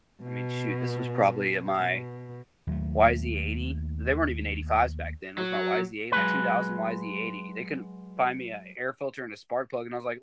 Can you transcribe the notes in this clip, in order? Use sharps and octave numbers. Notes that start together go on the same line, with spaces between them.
B2
B2
D#2 F#3 A3
F#3
F#3 G#3 B4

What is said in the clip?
I mean, shoot, this was probably my YZ80. They weren't even 85s back then. It was my YZ80, my 2000 YZ80. They couldn't find me an air filter and a spark plug, and I was like,